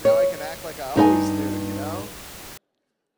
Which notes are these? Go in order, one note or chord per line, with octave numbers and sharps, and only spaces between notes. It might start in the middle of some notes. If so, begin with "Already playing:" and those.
C#5
G2 D#4 B4 G#5